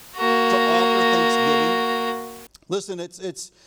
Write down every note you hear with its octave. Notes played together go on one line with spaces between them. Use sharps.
A#3 F#4